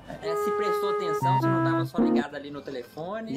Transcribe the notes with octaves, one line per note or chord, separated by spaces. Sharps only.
G#4
C3 A#5
E4
A#3 C4 D#4 F4